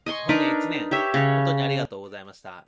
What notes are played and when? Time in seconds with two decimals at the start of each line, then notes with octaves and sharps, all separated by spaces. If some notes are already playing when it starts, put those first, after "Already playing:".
0.06 D#5 G#5 C6 C#6
0.29 D4 D#4 A#4 B4
0.91 G4 C#5 E5
1.14 C#3 C#5